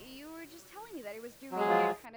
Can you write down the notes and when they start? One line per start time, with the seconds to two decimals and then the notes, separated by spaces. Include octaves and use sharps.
1.51 F#3
1.56 G#3
1.61 G#4
1.65 F3
1.70 F4